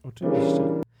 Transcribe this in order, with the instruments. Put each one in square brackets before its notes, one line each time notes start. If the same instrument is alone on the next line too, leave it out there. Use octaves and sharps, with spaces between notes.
[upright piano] E2 E3 G3 A#3 D4 [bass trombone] C#3